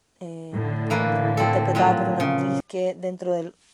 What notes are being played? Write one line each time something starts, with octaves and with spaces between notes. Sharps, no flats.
A2 D3
E3 A#3 B4
C4 A4
A#2 F3 F#3
C#3